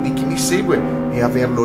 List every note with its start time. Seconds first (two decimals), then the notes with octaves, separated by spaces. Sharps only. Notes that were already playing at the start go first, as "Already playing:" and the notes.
Already playing: D#2 D#3 G3 C4
0.73 D#2 D#3 B3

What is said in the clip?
di chi mi segue e averlo